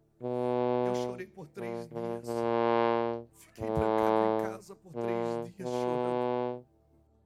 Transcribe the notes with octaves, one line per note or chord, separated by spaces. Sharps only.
B2
A#2
A#2
A#2
A2
A#2
B2